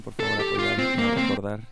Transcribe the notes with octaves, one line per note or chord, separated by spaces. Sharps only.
A4
G4
F4
C4
A#3
C4